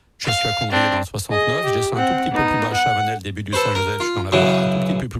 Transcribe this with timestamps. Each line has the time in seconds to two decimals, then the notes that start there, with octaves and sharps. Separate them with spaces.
0.25 F5
0.71 C4 D4
1.30 G#4 D#5
1.64 G4
1.96 C4 F#5
2.32 B3 D#4
2.74 F#5
3.53 A4 B4 C5
3.75 A#4
4.00 F4
4.32 F#2 C#3 E3 F#3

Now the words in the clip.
je suis à Condrieu dans le 69, je descends un tout petit peu plus bas à Chavanel, début du Saint-Joseph, je suis dans la Loire, un tout petit peu plus